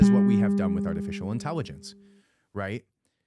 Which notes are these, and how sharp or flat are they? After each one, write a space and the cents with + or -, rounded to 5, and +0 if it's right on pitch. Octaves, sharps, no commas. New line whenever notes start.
G3 +35